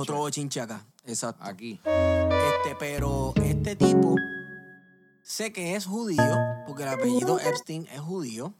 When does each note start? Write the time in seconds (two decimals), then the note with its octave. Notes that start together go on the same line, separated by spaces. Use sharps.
1.86 F2 D#4 C#5
2.31 B4 D5
2.98 B1
3.36 D2 G#2 D3 G#3
3.81 C#3 F#3 G#3 C#4 F#4
4.17 G#6
6.18 A#2 D#5 A5 G#6
6.92 C5
7.04 B3
7.22 F#4
7.45 B4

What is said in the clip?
Otro bochinche acá, exacto. Aquí. Este, pero este tipo sé que es judío, porque el apellido Epstein es judío.